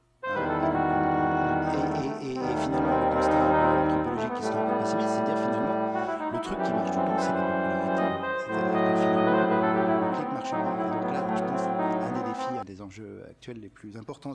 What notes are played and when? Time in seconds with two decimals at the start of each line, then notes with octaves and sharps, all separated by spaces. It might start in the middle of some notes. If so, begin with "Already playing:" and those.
0.23 C5
0.35 E2 D#3 G3 B4
0.49 A4
0.61 E4
0.74 F#4
1.65 D#4
1.73 C4
1.81 B3
1.89 A3
2.06 A3
2.35 C4
2.39 D#2 D#3 G3 B3
2.55 A3
2.73 B3
2.83 B3
2.90 C4
3.15 C4
3.27 D#4
3.39 C4
3.52 D#4
3.63 C4
3.91 C4
4.05 B3
4.17 A3
4.29 B3
4.42 A2 G3 A3
4.54 A3
4.67 B3
5.95 F#4
6.07 E4
6.20 D#4
6.32 E4
6.45 F#2 E3 G3 F#4
6.58 G4
6.71 A3
6.83 B3
6.96 C4
7.09 A4
7.17 C5
7.21 B4
7.35 C5
7.87 C5
7.98 D#5
8.23 C5
8.48 A2 F#3 C5
8.75 D#5
9.00 D#5
9.17 D#5
9.26 B4
9.33 C5
9.51 B4
9.62 A4
9.75 G4
9.88 E4
10.01 D#4
10.10 C4
10.18 B3
10.27 C4
10.44 C4
10.51 A2 F#3 D#4
10.64 C4
10.78 E4
10.90 D#4
11.02 B3
11.15 C4
11.28 A3
11.41 B3
11.53 C4
11.78 D#4
12.05 B3
12.15 C4
12.22 B3
12.38 C4